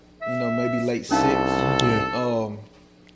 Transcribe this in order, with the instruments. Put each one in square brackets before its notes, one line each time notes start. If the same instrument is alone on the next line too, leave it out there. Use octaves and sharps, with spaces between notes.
[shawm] E5
[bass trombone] C2 [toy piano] C#4 D#4 F5 [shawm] A4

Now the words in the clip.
you know, maybe late 6 Mm-hmm. Yeah. Um,